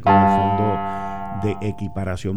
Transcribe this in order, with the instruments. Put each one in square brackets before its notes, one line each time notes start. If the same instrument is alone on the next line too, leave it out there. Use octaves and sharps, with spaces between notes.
[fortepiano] G2 [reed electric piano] F5 A5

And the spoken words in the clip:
como el Fondo de Equiparación